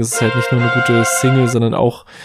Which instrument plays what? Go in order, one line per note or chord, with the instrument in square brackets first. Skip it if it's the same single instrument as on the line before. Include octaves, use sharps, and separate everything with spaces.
[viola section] A#4 C5 F5
C5 F5 F#5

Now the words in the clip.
ist es halt nicht nur eine gute Single, sondern auch